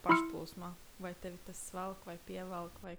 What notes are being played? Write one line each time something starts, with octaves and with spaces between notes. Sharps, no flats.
E4 B5 C6 E6 F6 C#7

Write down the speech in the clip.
pašplūsmā, vai tevi tas velk vai pievelk vai